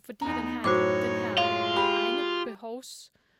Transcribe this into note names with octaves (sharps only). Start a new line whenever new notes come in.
E2 B3 D#4 A#5
F#2 A2 D#4 F#4 C5 C#5 D6
G#3 F4 F5
G4 B5